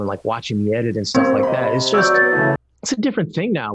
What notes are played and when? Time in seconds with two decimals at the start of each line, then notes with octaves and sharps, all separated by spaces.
1.15 A#3 C4
1.43 C3 D#5 B5
1.94 F#3 F#4 C#5 D5 E6 G6
2.14 B3 A6
2.32 C#3 E3 A3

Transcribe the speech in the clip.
and like watching me edit and stuff like that. It's just it's a different thing now.